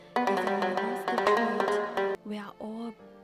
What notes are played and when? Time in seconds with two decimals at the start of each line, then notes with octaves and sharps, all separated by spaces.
0.16 B3
0.27 G3
0.37 F#3
0.47 G3
0.62 F#3
0.77 G3
1.08 F#3
1.18 G3
1.27 G#3
1.37 A#3
1.60 G3
1.68 G#3
1.97 G3